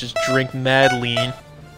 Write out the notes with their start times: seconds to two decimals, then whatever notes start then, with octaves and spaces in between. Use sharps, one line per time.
0.16 E5
0.83 F#5
1.17 E5